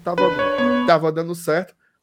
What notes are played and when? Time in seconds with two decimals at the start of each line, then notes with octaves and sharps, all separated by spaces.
0.18 D4 B4
0.39 C#5
0.58 B3 C#5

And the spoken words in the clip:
tava, tava dando certo.